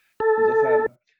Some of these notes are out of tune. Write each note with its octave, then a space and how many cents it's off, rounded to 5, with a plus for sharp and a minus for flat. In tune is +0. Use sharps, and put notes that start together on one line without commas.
A4 +0